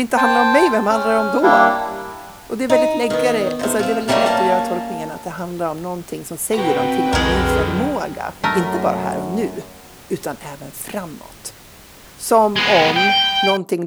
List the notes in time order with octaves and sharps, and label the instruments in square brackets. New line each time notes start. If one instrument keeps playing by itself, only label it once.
[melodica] C5 G5 A5
C#4
G3 A#3 D4 E4
[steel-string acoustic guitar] D#4
D#3 B3
E2 C5
F3 C4
G2 D#3 F#3 G3 A3 A#3
A#3 C#4 A5
[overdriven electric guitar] C4 A#5 [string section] F#4 B4 G5
[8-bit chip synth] B1 F2 [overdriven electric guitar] D3 F#3 [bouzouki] G#3 A#4
[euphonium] F#2 [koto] A3 A#4
[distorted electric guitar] G#3 B3
G5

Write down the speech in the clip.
inte handlar om mig, vem handlar det om då? Och det är väldigt läggare, alltså det är väldigt lätt att göra tolkningen att det handlar om någonting som säger någonting om min förmåga, inte bara här och nu, utan även framåt. Som om någonting